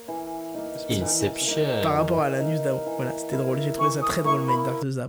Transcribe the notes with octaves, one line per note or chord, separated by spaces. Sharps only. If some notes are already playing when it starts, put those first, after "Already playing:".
Already playing: A#3
E3
A#3 D#4
E3
A#3 D#4
E3
D#4
A#3
E3
A#3 E4
E3 C#6
D#6
A#3 E4 C#6
B5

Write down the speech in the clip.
Inception. Par rapport à la news d'avant. Voilà, c'était drôle. J'ai trouvé ça très drôle, Mind Dark de ça.